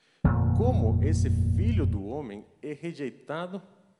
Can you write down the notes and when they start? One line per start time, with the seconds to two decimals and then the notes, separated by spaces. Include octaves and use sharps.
0.24 G1 F2 A#2 A3